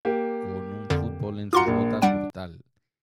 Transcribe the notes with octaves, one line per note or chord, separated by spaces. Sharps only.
A#3 G4
F2 D3
F4 F#4 A#5 C6 D6 C#7
A#1 A#3
G3 D4 F#5 D7